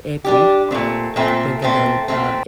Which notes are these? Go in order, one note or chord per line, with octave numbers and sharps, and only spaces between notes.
G3 D4 G4
A#2 A3 C4
A#2 A3 C4
A#2 A3 C4
A#2 A3 C4